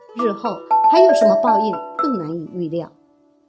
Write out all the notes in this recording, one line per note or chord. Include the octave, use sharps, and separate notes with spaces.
E4 D6
B4 B5
B4 A5
A5
E4 E5
D5
D4 E5
D4 A5
B4 B5
B4 E6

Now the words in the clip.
日后还有什么报应，更难以预料。